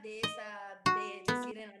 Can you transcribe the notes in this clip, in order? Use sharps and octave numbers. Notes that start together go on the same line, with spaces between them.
D#5
F#4
B3